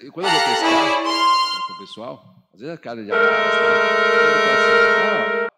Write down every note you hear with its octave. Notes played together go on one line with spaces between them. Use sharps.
G4 A4 F5 A#5 F#6
E4 G#4 C#5 D5
C6 F6
G#3 A3 A#4